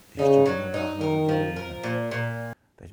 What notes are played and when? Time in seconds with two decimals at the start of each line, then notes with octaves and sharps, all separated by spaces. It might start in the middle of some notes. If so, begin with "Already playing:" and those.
0.18 C#3 D#4
0.46 F#3
0.74 D#4
1.00 D#3 A#4
1.29 F3
1.56 A#4
1.83 A#2
2.11 A#2